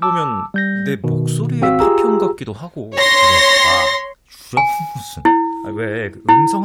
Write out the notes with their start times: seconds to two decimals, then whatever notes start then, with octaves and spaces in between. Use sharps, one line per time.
0.02 A5 D6 E6
0.54 G3 G6 A#6
1.04 B2 D#3
1.61 G#1 C4 F#4 F5 E6 B6
1.80 F4 G4 G#4 A#5 E6
2.96 C#5 C6 A#6
4.57 G#5
5.25 E4
6.29 E4